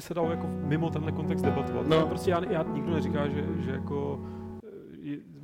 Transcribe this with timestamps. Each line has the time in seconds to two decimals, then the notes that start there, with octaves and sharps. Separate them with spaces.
0.22 F#2 B3
0.43 F#3
0.63 D3
0.84 F#2
1.04 F#2
1.24 F#3
1.44 E2 B3
1.65 F#3
1.84 C#3
2.04 E2 B3
2.25 E2
2.46 F#3 B3
2.66 E3 A3
2.86 F#2
3.07 E3
3.26 F#2
3.48 E3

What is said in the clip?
se dalo jako mimo tenhle kontext debatovat. No. Prostě já, já, nikdo neříká, že, že jako eh,